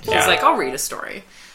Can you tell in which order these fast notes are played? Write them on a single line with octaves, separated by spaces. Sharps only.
A4 D#5 F#5